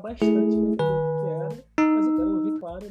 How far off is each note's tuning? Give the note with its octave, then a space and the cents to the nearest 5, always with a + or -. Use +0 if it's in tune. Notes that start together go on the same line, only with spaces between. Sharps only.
A3 -20 E4 +0 G#4 +0
D#3 -25 B4 -25 G#5 +0
D#4 +0 E6 +0